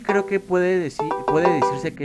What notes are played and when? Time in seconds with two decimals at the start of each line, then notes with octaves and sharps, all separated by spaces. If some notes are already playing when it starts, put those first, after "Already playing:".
0.09 G4 B4
0.99 A4
1.11 G4 B4
1.28 G4 B4
1.45 G4 B4
1.62 G4 B4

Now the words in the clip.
creo que puede, decir, puede decirse que